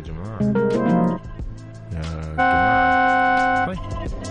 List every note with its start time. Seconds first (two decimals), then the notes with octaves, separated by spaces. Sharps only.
0.40 C3 G#3
0.55 G3 G#3 A#4
0.73 A#3 E4 C5
0.86 F3 F#3 A#3 D#4 F4
2.38 C4 F#5